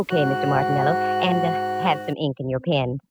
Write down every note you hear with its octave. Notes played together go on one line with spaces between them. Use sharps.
G#2 F#4 F#6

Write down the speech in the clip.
Okay, Mr. Martinello. And uh, have some ink in your pen.